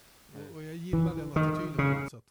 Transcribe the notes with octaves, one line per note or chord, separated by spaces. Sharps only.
E3
D#3
C#3